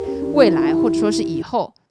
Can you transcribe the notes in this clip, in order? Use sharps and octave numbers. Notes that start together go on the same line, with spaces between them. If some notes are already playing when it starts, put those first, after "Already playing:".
Already playing: E2 G4 A#4
C#4
E3 D4
E4
F4
F2 E4 G4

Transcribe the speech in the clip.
未来或者说是以后，